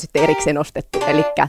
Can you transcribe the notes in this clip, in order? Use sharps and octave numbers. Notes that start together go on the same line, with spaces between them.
G4 A#4
G4
D4 F4